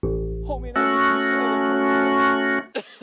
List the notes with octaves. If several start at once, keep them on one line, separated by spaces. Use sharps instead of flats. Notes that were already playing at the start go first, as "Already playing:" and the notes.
A1
A3 C#4 F#4 E6